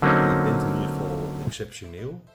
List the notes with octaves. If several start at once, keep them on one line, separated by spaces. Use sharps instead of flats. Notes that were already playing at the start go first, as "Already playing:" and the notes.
D3 F#3 A#3 C4 C#4 D#4